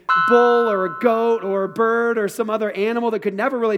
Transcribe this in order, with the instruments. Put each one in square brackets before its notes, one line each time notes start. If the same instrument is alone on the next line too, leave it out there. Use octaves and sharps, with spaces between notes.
[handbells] C6 E6 F#6